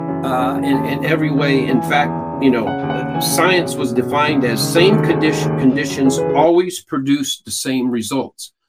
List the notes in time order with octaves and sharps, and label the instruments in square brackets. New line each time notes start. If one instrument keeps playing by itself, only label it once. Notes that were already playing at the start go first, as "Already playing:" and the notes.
Already playing: [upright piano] C#3 E3 B5
F#2
C#3
F#2
C#3
G#5
D#2 A5
D#2
D#3
D#3
D#3
D#2
E3 G#5
E2
E2
E2
C#3
C#3
C#3 F#5
D#2
F#5
C#3
E3 G#5
C#3
C#3
B2
B2
B2
B2
C#2
C#2
D#3
D#2 A4
D#3 F#4
D#2 G#4
D#3
D#2
C#3
C#3
F#2
E3 G#4
B4
G#4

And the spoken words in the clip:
uh, in, in every way. In fact, you know, science was defined as same condition, conditions always produce the same results.